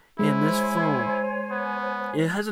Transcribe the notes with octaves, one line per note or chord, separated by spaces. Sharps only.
G#3 E4 C5 C#5 G#5
B3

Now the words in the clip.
and this phone it has a